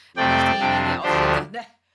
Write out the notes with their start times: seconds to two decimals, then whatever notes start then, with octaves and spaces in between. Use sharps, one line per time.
0.17 F2 C3 A3 C4 D5 G5
0.60 F2 C3 F3 D4
1.03 D2 D3 F3 D4 G4 C5